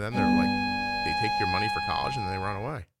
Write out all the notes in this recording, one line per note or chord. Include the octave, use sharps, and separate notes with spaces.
G2 B3 D4 G#5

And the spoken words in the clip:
then they're like, they take your money for college and they run away.